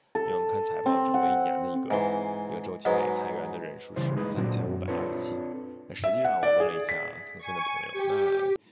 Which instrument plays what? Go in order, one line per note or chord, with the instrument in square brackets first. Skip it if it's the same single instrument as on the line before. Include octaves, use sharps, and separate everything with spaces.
[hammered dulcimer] A4
C4
F#5
[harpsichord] G#2 E3 C6
G#2 F#3 G#3 B3
[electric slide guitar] C#3 E3 G3 C5
G#3 D#4 G#4 B4
A#2 D3 F#3 C4 D4 F#4
F#2
C4 D4 F4 A4 B4 C#5
[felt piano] E5
F#5
D5
G#4
B6
[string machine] G#5 C#6
G4